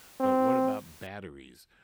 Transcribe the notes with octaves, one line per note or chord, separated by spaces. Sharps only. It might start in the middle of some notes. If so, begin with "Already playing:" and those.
C4